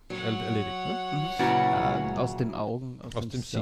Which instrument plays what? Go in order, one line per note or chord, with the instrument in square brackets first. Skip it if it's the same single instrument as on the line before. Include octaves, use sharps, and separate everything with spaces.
[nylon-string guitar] F#3 [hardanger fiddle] C#5 F#5
[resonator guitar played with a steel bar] A#2 C#3 F#4 [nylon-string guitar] F#3 E4 B4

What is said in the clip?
Er erledigt. Ne? Mhm. Ähm, Aus den Augen, aus, aus dem Sinn.